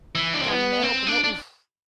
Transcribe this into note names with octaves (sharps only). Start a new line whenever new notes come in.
E3
D4
C4
B3
C4
D4
D4